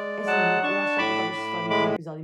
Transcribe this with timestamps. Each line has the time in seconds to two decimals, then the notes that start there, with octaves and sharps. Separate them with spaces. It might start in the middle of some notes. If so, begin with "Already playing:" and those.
Already playing: G#3 D5
0.27 F#3 F#5 A5
0.63 D4 A5 C#6
0.98 A2 B5 D6
1.34 A2
1.70 G#3 B5 D6